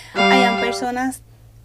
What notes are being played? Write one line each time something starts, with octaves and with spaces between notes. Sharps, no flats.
G3 F5